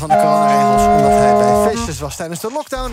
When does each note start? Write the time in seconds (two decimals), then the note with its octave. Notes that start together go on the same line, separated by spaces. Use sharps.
0.10 G#3 F5 G5
1.73 A#3